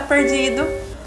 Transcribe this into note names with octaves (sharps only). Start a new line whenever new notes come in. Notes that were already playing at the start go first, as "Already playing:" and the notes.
G4 C#5 A6 C#7